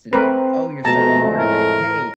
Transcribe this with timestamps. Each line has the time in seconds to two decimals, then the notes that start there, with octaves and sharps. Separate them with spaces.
0.13 A3 C4 A#4 B4
0.85 F2 B2 G#3 A3 A5 A#5
1.38 A2 A#4